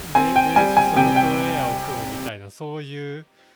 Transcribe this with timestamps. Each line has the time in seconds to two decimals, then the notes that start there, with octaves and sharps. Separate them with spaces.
0.15 C4 G#5
0.36 G5
0.56 G3 G#5
0.77 G#5
0.96 C3 G5
1.16 G5